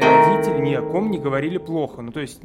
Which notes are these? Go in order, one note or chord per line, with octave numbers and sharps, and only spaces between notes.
D#3 A3 C4 E4 A#4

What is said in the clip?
родители ни о ком не говорили плохо. Ну, то есть